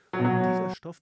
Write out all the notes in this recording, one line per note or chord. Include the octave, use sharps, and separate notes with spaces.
F#3
B2
F#3